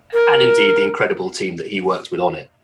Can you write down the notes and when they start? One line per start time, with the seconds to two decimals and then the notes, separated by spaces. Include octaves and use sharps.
0.13 A#4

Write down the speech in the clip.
and indeed the incredible team that he worked with on it.